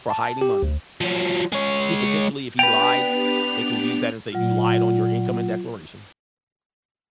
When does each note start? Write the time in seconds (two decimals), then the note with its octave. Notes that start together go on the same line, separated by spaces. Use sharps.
0.11 A5
0.41 G4
0.63 D2
1.01 F3 F#3
1.52 G#3 C#5
2.59 B3 D4 G4 B4 G5 F7
4.32 A#2 F#3 F4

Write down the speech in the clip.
for hiding money. He potentially, if he lied, they can use that and say you lied on your income and declaration.